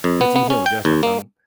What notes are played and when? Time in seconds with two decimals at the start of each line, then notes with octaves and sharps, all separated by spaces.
0.04 F2
0.21 B3
0.36 B3
0.50 C#4
0.66 G5
0.85 D#2
1.03 A#3